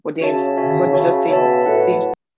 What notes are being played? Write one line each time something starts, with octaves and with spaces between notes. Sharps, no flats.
C#3 F#4 C#5 E5 A5
F#4 C#5 E5 A5
C#3 F#4 C#5 E5 A5
B2 F#4 C#5 E5 A5
A2 E4 B4 F#5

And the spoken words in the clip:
But then God is just saying, you see,